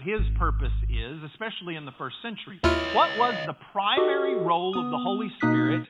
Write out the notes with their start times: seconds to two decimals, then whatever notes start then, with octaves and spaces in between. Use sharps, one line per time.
0.19 G#1
2.64 D#2 E4 F4 C#5 D#5 F6
3.97 F#4 G4 A4 D#5
4.73 B3 D#6
5.40 B2 A#3 D#4 D#6 F#6 B6